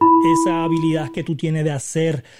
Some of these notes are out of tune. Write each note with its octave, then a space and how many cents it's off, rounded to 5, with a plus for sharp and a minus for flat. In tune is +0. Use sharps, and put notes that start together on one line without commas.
E4 +0 B5 +0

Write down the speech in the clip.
esa habilidad que tú tienes de hacer